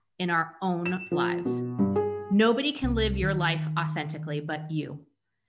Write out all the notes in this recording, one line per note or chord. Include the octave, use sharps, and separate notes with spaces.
E7
F3
B2
G2
G#4
C2
D#3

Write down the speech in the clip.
in our own lives. Nobody can live your life authentically but you.